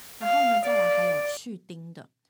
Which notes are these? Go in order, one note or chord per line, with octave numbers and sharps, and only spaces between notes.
F5
D5